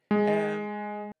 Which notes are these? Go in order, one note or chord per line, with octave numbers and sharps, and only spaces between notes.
G#3